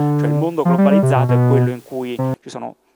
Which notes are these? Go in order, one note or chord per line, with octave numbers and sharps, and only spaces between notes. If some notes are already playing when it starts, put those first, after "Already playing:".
Already playing: D3
F3
G3
G3
C3
B2
B2
C3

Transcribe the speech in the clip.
cioè il mondo globalizzato è quello in cui ci sono